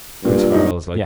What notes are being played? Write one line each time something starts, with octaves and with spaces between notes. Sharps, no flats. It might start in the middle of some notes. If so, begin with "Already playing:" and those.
G2 A#2
D#4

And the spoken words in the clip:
Chris Farrells, like Yeah.